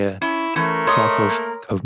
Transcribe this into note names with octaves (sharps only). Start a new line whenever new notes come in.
C#4 E4
E3 A3 C#4 A#4
C#5 D#5 C6 D#6
A#3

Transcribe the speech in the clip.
a small co